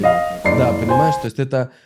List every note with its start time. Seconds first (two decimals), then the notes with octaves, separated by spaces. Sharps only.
0.04 D#5 F5
0.44 F#1 D5 C7
0.89 C5 G#5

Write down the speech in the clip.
делать, получается. Да, понимаешь, то есть это